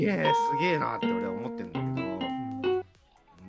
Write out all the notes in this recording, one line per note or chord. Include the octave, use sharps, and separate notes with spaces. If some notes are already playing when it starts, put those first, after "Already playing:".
A#4
A#3
C3
E4
C4
F#4